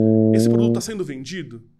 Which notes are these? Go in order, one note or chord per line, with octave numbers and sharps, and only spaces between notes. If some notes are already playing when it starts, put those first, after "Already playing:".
Already playing: A2
A#2